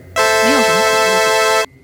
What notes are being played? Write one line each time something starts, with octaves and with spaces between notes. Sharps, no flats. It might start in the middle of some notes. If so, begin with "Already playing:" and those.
A4 C5 E5